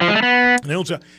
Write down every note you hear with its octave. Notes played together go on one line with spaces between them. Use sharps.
F3
G#3
A3
B3